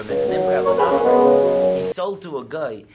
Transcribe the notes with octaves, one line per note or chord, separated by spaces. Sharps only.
C#2
F#3
F#2
F#2 A#4 C#5
G#4 B4
F#2
A#3 C#4
C#3 G#3 B3
C#3
F#3
F#2